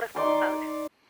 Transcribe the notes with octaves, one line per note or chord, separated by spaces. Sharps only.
D#4 D5 C6 D6